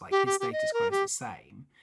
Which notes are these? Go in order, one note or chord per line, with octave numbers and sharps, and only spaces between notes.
G4
G4
G4
D#5
A#4
G4